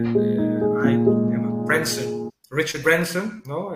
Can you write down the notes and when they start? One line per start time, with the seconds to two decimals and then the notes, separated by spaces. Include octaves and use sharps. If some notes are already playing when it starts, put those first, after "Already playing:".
Already playing: A#2
0.15 G#3
0.38 D#4
0.61 G#4
0.84 A#2
1.06 G#3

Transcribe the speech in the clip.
¿cómo se llama? Branson, Richard Branson, ¿no?